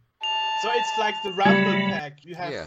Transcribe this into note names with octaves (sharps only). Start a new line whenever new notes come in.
A5 F7
C#3 F#3 G3 A3 B5 G#6